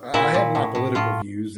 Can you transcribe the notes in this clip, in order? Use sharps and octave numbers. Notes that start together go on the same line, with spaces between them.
A#2 E4
A#2
A2
A2
A2 F4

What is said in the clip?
I have my political views